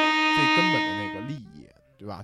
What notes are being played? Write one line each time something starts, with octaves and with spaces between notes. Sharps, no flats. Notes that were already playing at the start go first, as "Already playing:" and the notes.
Already playing: D#4